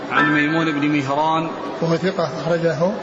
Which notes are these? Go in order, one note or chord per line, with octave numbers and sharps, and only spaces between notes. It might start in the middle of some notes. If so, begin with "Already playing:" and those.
E6 G6 A6